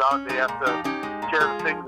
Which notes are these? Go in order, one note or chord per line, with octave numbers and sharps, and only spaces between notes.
C#4
G#3 D#4
A#2
F3 D#4 G4
C#4 D#4 G4
G#3
A#2
G#3 F4 G#4
F3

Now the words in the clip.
out. They have to tear the things